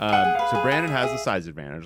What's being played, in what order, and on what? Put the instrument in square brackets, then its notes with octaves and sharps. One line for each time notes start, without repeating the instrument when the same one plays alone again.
[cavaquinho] G#4 [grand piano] F#5
[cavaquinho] G#4
[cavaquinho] B4 [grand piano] F5
[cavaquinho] G#4
G#4
E5
G#4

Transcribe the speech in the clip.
Um, so Brandon has the size advantage.